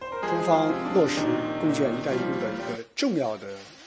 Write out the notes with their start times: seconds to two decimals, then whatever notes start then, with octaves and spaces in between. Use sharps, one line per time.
0.01 C5
0.12 A#4
0.22 F3 G#3 G#4
0.54 F3 F4
0.70 C3
0.85 D4
1.17 A#2 D#3 D#4
1.64 A#2
2.11 F3 G3 F4
2.59 G3 G4